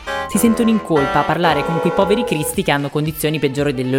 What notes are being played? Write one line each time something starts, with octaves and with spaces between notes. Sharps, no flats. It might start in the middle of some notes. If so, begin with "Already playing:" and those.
G#3 C#4 G4 C6
E2
A2 F#3 G3
G3 A3 C#4 A#4 B4 G#5